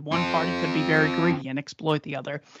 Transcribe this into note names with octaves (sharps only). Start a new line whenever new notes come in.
C4 F4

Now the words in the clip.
One party could be very greedy and exploit the other.